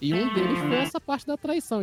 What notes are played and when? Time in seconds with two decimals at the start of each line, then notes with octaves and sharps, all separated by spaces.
0.13 A3
0.36 F3
0.61 D3
0.71 E3